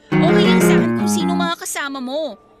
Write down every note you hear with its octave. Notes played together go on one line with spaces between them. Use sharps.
D#3 F#3
F3 G#3
F#3 A#3
F3 G#3
A#2
G#2
F#2